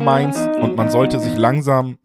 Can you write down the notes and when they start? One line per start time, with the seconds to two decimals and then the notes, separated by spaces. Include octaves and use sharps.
0.01 A#3
0.12 B3
0.24 C#4
0.35 E2 D#4
0.57 B2 F#3
0.78 E2 D#4
1.00 B2 F#3
1.22 E2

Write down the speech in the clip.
Mainz und man sollte sich langsam,